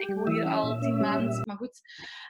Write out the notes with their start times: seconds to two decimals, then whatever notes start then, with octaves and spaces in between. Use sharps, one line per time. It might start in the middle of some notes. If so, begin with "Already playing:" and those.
Already playing: G4
0.09 G3
0.27 E3 E5
0.45 C#4
0.64 A#2
0.82 C#4
1.00 G3
1.19 A#2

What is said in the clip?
Ik woon hier al tien maanden, maar goed.